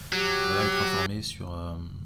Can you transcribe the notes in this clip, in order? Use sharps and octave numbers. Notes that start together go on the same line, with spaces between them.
F#3 G4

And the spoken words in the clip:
voilà, être informés sur, euh,